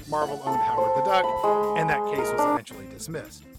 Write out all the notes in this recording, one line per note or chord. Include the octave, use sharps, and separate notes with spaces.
F#5
A4
C5
B5
G#3
A#4
D4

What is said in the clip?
Marvel owned Howard the Duck, and that case was eventually dismissed.